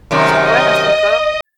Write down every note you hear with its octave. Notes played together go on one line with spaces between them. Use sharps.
F#2 C3 D#3
D#5